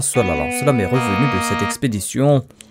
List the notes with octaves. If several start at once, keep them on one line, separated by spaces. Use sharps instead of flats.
B3
A#3 D#5